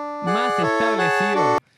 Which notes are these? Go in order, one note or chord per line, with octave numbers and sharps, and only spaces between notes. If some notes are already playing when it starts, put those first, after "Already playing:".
Already playing: D4
G#4 D5 F#5
E4 A4 C#5
G#4 C#5 F#5 A5
D4 F#4 A4